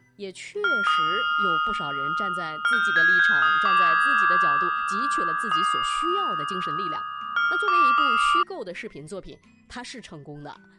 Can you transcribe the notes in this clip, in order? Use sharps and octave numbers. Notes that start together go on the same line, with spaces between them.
F6
D#6
F6
G6
G#6
G6
D#6
D6
D#6
F6
D6
D#6